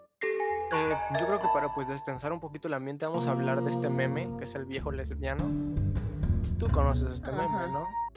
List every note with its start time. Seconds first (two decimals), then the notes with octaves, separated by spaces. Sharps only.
0.21 G4 A4 A#6 C7
0.40 G#5
0.71 A5 B5 C#6 F#6 G#6
0.91 D#5 G#5 A#5
1.14 A#4 E5 G#6
1.41 A5 B5
3.14 C3 F3 A#3
4.78 D2
5.39 D3
5.77 G2
5.95 G#2 D#3
6.23 D1 F2
6.65 C#2 B2
7.38 A#5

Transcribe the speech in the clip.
Eh, yo creo que para pues destensar un poquito el ambiente vamos a hablar de este meme, que es el viejo lesbiano. Tú conoces este Ajá. meme, ¿no?